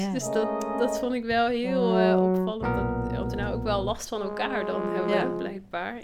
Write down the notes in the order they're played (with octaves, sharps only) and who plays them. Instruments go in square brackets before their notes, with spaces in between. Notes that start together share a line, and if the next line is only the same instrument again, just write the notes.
[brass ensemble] G#3 A3 C#4 G#4 A#4 D#5
F#3
[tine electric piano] B1 A#2 B3 A#4
[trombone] G#3
[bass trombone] F3